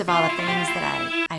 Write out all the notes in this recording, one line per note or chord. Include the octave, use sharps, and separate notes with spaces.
F4
E4
F4
G4
F4
E4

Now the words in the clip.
of all the things that I, I